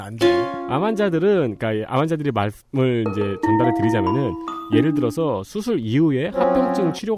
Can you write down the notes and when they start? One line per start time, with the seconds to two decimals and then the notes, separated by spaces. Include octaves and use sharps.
0.21 C#4 F4
3.06 A#4
3.21 A#4
3.43 E4
3.64 F5
3.82 E4
4.07 B5
4.48 D#6
4.73 D4
6.32 F3 F#3 C4 C#4